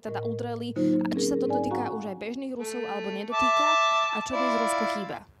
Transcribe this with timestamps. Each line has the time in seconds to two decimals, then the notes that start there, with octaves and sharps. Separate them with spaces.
0.07 A2 A#4 D#5
0.76 D3 F#3 A#3 D#4 F4 C5
0.93 D#4
1.13 C4 C#4 G#4 A#4
1.46 G#2 C4 D#4 D5 G#5
1.71 F#4 F5 F#5 A#5 C#6
2.58 A3
3.32 E5 A5 D6
4.32 E4 F4 D5